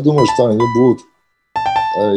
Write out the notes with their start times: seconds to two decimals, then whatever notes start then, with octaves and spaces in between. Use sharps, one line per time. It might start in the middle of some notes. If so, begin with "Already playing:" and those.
0.18 B5
0.28 A5
0.60 B5
1.56 A5
1.66 G5
1.76 A5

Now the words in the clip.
думаю, что они будут Э,